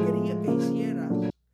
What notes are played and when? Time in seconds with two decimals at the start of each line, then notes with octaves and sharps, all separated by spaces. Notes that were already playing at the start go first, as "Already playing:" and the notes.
Already playing: A2 F3 G#3
0.47 C#3 F3 A#3
1.10 A#2 F#3 A3 D4